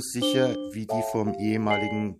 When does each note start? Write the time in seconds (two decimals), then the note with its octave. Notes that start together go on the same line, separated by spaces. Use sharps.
0.21 D4 C5 D6 G7
0.89 A4 C#5 E5 F5 G5 A5
1.24 G4 F5
1.69 G#4 D5 G#5 C7 F#7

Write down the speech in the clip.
sicher wie die vom ehemaligen